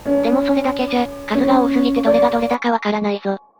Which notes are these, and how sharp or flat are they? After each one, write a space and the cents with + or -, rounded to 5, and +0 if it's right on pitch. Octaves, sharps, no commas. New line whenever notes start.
C#4 +25
C#4 -10
D5 -25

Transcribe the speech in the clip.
でもそれだけじゃ、数が多すぎてどれがどれだかわからないぞ。